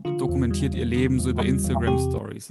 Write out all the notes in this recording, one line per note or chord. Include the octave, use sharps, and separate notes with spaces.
D3 F4
E2
G3
E2
D3
E2
G3
E2
C3 G4